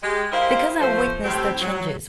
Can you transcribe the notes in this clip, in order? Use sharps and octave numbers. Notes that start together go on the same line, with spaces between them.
G#3 G4
E4 G4 A#4 C5 D#5 F5
F3 A3 C5
A2 C4 G4
F#3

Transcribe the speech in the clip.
because I witnessed the changes.